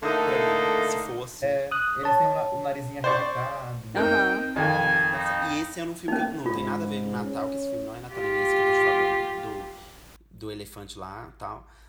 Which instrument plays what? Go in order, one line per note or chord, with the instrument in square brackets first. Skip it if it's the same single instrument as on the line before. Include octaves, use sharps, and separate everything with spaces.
[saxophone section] D3 A3 A#3 D#4 E4 A4
[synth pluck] D#6 F#6
C#5 A5
[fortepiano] C5 D5 C#6
[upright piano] C4 D#4 A#4 [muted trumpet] G5
[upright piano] F2 D#3 [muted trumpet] G#5
[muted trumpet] D#4
[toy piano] C#4 D#4
[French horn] G#2 [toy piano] F4
[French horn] C#4
[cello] F4 G4